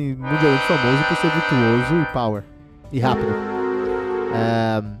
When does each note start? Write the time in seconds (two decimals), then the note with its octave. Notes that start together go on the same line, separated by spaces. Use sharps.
0.23 C4 D4 D#4 B4 G5
3.01 G#3 C4 F#4 A4 A#4